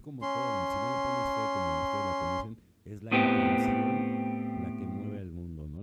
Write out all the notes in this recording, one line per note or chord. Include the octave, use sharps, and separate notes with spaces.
C#4 C6
A2 B3 C4 G4